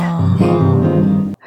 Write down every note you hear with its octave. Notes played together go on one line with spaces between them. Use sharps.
G2 C3
D#3 G#3 C4 F4
G2 C3
D#3 G#3 C4 F4
D#3